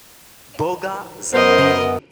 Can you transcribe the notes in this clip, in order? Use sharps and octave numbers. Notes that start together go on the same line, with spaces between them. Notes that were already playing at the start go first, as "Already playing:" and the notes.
F#2 B3 A#4 C5 D#5